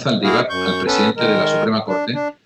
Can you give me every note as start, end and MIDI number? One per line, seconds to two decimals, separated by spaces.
0.24 0.40 58
0.24 0.40 64
0.24 0.40 66
0.24 0.40 68
0.24 0.40 77
0.50 0.83 42
0.50 0.83 85
0.50 0.83 91
0.86 1.10 59
0.86 1.10 61
0.86 1.10 69
0.86 1.10 71
1.17 1.64 51
1.17 1.64 56
1.17 1.64 70
1.88 2.05 62
2.14 2.28 62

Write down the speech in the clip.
Zaldívar, al presidente de la Suprema Corte,